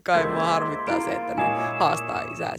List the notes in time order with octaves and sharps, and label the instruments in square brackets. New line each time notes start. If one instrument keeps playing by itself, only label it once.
[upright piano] C#2 A#3 G#6 [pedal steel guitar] C5 D5 E5 [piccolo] C6
[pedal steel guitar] A#3 F4 [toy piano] E4 B5 [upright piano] D7
[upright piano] A#2 [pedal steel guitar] E4 G#4 C#5 [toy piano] D#5 G#5 [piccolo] E7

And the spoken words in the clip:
kai mua harmittaa se, että ne haastaa isää